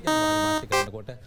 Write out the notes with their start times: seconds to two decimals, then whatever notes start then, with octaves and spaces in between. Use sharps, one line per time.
0.07 D#4
0.72 G4 C5